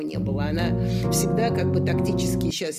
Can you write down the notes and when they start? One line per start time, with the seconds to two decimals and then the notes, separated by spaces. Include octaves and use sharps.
0.13 A#1 G#2 F#3
0.59 A#1 A#2 F#3 A#3
1.03 C3 D#3 F#3 A#3 F4
1.47 F#2 C#3 F#3 C4 F#4
1.93 A#1 A#2 F#3 C4 F4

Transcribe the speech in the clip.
не было. Она всегда как бы тактически сейчас